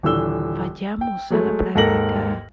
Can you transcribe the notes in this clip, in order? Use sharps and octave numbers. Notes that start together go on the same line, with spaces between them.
D#1 D3 E3 E6 G7
G5
F#3 G#3 A3
D#2 G#2 A4 A#4 A#6 F#7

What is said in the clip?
Fallamos a la práctica